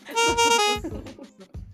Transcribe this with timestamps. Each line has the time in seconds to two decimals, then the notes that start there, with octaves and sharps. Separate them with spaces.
0.16 A#4
0.37 A#4
0.50 A#4
0.58 G#4